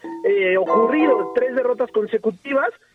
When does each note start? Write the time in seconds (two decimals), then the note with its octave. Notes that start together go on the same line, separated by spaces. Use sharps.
0.04 E4
0.66 E4 B4 E5 F#5 C6
1.00 E4 F#4 G4 B4 F#5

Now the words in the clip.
eh, ocurrido tres derrotas consecutivas,